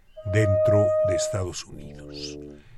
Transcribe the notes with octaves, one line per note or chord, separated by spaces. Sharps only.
D#5
D2